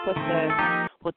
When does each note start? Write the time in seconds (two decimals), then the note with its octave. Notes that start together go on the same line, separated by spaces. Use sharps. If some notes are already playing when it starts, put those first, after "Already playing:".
Already playing: F4 A4
0.16 D#3 A3 C4
0.50 A4
0.58 F3 A#3 D#4 G4